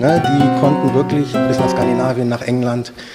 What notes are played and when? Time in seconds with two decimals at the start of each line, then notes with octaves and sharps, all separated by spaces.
0.09 G5
0.16 B2
0.24 F#5
0.40 C4 F#5
0.64 F#3
0.88 B2
1.11 B2
1.34 C4 E5
1.58 F#3 G4
1.82 B2 E4